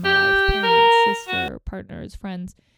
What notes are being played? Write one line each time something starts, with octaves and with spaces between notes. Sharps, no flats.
G4
A#4
F#4